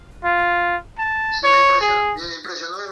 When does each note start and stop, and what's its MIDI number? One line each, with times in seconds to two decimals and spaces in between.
0.24 0.76 65
0.98 1.39 81
1.44 1.81 73
1.81 2.15 68